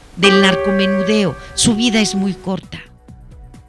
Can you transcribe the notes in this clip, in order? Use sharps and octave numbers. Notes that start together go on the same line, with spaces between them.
G4 C#5
F#4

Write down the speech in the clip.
del narcomenudeo. Su vida es muy corta.